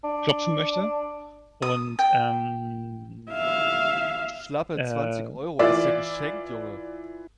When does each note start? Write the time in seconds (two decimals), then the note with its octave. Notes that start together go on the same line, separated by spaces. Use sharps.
0.04 D4
1.62 D#6
1.99 G5
3.31 E5 F5
5.59 E3 F4 D5 E5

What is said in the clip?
klopfen möchte. Und ähm, Schlappe 20 äh, Euro, das ist ja geschenkt, Junge.